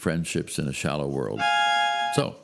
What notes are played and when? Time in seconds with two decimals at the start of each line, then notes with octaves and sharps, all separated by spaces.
1.37 F5 G#5